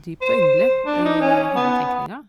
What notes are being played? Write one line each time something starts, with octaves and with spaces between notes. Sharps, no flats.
C5
D4
D#4
C#4
B3